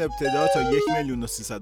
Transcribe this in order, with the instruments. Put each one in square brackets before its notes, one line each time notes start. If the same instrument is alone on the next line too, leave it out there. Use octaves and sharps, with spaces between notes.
[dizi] G#5
[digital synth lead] C#5 [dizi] G5
[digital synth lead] C#5
A#4
G#4
[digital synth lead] D#4 [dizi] F5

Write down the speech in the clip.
ابتدا تا یک میلیون